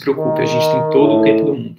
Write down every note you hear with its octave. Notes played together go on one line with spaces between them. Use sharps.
D#3
A2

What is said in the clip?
preocupe, a gente tem todo o tempo do mundo.